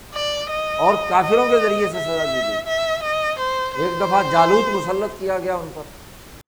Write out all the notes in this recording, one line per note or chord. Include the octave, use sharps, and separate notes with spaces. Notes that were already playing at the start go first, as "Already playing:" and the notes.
D5
D#5
D#5
E5
E5
D#5
C5
C5